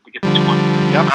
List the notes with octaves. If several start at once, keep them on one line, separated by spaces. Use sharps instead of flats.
D3 F3 G3